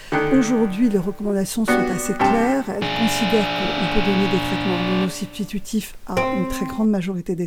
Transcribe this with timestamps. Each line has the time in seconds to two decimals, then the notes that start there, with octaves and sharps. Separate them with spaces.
0.12 D3 D#3 F#6
1.68 G3 B3 D4 F#4
2.20 G2 C3 G4 A5
2.82 D4 G#4
6.17 C4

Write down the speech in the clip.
Aujourd'hui, les recommandations sont assez claires. Elles considèrent qu'on peut donner des traitements hormonaux substitutifs à une très grande majorité des